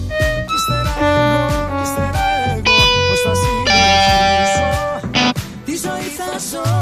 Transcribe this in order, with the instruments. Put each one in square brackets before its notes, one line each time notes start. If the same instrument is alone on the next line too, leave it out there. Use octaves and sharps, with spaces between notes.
[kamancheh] D#5
E6
D4
C#4
G5
[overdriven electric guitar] B4
D5 G5
D2 B3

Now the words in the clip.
Κι ύστερα εγώ, κι ύστερα εγώ Πώς θα συνεχίσω. Τη ζωή θα ζω